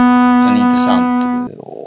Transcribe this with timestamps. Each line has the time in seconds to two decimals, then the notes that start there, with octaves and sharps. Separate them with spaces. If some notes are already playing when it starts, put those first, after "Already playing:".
Already playing: B3
0.59 B3